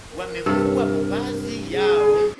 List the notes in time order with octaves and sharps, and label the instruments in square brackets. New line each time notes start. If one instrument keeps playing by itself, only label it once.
[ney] A#4
[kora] G2 C3 A4
[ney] G#4